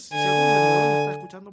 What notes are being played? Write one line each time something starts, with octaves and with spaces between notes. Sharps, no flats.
D3 G#5